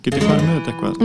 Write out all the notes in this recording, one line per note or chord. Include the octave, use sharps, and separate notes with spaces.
C#3
G#3
F#2
E3